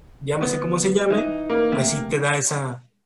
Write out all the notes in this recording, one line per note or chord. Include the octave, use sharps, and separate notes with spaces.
D2 B3
E3 D#4
A#3
E2 C3 A3